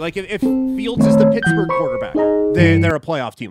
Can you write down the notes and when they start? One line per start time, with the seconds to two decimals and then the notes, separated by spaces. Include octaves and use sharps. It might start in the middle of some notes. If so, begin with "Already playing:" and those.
0.42 C4 A4
0.97 D#3 A3 C4 C#5
1.42 E3 F#5 G6
1.69 C5 B5 C#6
2.15 D#4 G#4 D#5 A#5
2.58 G2 E3 C#7